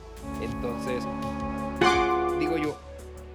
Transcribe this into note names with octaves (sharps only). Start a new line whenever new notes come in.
D2 C#4
F4 F#4 G#4 F#5 C6 D6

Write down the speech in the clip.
Entonces, digo yo,